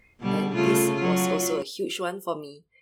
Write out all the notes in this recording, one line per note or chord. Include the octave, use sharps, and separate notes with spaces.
B2 D3 G3
C#3 A3 F4
F#3 F4